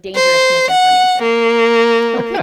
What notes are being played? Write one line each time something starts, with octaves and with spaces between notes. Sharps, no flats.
C5
F#5
A#3